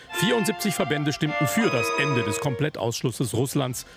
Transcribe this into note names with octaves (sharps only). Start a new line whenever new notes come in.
F4 F5 A5
G4
D4 D5 F5
E4 A#4 C#5 D#6